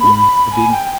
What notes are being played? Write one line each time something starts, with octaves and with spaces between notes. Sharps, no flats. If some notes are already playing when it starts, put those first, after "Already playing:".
Already playing: B5
G#5
G5